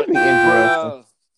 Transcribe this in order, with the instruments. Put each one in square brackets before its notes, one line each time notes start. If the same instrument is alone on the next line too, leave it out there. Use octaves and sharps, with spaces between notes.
[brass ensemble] F4 [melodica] G5